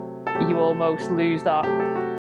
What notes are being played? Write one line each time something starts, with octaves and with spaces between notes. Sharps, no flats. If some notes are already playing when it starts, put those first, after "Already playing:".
Already playing: C3 F#3 A3
A4
C3 F#3 A3 G4
C3 F#3 A3
C3 F#3 A3 G4
A4
F#4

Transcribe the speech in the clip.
you almost lose that